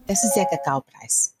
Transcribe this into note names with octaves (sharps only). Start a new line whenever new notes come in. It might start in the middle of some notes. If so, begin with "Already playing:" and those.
F5
C#5
G#5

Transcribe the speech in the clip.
Das ist der Kakaopreis.